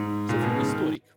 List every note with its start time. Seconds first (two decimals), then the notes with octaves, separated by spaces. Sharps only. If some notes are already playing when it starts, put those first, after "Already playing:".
Already playing: G#2
0.29 A#2
0.43 B2
0.56 C#3
0.69 D#3